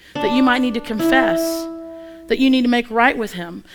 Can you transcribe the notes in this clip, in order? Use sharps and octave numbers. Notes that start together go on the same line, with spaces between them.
D4
E4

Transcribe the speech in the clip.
that you might need to confess, that you need to make right with him.